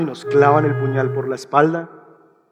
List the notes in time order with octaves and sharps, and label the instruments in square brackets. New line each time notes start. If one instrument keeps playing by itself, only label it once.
[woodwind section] B2 G#4